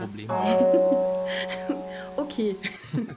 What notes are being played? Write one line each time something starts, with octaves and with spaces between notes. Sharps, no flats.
F#3 G#3 F#4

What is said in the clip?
Problem, Laura. okay.